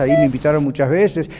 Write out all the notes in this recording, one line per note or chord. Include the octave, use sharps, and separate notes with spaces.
E5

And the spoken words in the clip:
ahí me invitaron muchas veces.